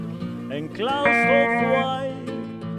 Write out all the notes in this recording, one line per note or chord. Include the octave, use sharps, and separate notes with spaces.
A#3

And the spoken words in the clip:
and clouds of white